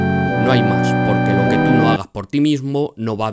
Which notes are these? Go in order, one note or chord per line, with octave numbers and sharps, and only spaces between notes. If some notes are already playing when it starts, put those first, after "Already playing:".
Already playing: F#2 C#3 F#3 A3 G5
B2 F#3 B3 D4
D#3 G3 B3 D#4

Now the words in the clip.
No hay más, porque lo que tú no hagas por ti mismo no va a